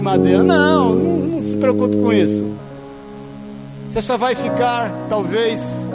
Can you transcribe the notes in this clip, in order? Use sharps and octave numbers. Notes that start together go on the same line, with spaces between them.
F#2
G#2